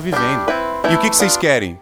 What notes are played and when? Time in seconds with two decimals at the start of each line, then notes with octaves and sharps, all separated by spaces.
0.12 G3 D4 G4
0.48 C4 E4 B4
0.84 E3 A3 E4
1.19 B3 D4 F4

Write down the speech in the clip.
vivendo. E o que, que, vocês querem?